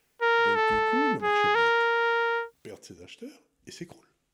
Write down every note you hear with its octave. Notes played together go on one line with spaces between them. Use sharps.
A#4
A4
G#4
A#4